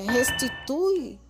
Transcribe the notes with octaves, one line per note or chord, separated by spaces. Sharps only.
A6
E7
F#7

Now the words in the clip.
restitui